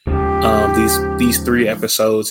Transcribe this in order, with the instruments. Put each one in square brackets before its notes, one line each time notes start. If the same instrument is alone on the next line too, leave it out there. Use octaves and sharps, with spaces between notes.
[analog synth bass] D#2 [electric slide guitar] G#2 F3 [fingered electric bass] C#3 [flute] G4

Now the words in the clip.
um, these these three episodes